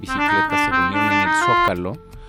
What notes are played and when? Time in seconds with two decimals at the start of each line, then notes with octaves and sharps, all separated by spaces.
0.08 C4
0.18 D4
0.28 D#4
0.50 D4
0.71 C4
0.93 D4
1.08 D4
1.25 D#4
1.41 F4